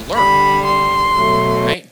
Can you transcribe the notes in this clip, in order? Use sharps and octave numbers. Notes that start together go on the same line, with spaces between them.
D3 G3 B5
C6
B2 F#3 A3